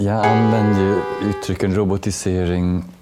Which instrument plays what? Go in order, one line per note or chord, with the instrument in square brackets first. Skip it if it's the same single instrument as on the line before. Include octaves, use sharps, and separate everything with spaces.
[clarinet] G4 [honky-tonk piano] G#4 [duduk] B4 [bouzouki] F#5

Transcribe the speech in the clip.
Jag använder ju uttrycken robotisering,